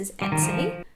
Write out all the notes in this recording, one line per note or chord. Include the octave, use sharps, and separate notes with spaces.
G3
D#3
F3